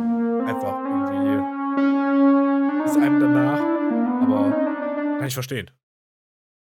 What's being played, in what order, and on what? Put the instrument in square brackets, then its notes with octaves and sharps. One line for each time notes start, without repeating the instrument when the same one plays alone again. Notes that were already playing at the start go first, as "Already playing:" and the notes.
Already playing: [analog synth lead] A#3
C4
C#4
C#4
D4
D#4
D4
E4
D4
A#3
B3
C4
C#4
D#4
D4
D4
D4